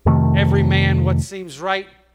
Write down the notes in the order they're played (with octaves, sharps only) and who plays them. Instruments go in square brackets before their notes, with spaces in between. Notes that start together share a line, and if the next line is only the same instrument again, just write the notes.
[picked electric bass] F2 C3 D#3 A3